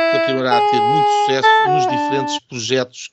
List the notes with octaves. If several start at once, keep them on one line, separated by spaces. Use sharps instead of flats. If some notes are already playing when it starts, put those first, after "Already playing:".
Already playing: E4
G#4
A4
F#4
D4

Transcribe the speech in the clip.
que continuará a ter muito sucesso nos diferentes projetos